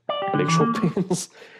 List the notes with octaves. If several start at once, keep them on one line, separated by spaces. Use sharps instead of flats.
D5
G4
D3
E3
A#3
A3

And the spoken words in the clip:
elég sok pénz,